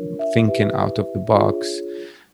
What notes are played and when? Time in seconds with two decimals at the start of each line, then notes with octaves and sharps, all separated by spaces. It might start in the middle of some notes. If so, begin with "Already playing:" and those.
Already playing: D4 F4 A#4 C#5
0.19 E5
0.47 E4 G4 B4 E5
1.33 D4 F4 G#4 C#5